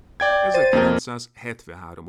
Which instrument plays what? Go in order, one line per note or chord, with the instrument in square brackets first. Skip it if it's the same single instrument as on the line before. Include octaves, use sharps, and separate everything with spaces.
[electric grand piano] D5 G5 G#6
[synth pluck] C5 A6 D#7
[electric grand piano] F2 A#4 [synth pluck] A#3 D#5